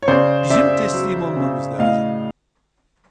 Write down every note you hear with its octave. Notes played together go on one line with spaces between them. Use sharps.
C#5
C#3 C5 D5
C#3 D5 E5
F#3
C#3
A2 D#5 F5